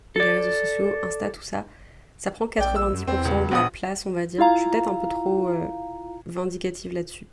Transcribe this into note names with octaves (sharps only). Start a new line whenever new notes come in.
A4 D5
A#1 D5 G5
A#1 E6
F#2
E2 C4
C#2
A#1 B3 F#5 D#6
E4 F4 F5 A#5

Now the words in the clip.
les réseaux sociaux, Insta, tout ça, ça prend 90% de la place, on va dire. Je suis peut-être un peu trop euh, vindicative là-dessus.